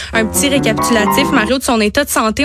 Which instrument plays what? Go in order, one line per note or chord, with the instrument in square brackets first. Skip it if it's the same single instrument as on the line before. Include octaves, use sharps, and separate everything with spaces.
[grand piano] F2
F#3
D3
D2 B5 C#6
G3
A#5 C6
E3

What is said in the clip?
Un petit récapitulatif, Mario, de son état de santé.